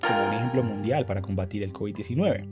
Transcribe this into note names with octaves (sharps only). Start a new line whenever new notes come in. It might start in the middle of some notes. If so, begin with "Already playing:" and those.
F4 A#4 G5 G#5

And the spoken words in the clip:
como un ejemplo mundial para combatir el COVID-19.